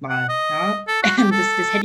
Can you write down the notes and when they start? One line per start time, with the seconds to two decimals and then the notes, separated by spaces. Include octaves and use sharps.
0.09 F#5
0.29 D#5
0.88 A4
1.03 F#4
1.17 G4
1.31 A4